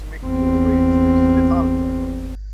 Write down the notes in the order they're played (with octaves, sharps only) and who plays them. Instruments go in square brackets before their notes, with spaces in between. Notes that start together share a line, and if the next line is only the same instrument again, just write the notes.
[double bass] E2 C4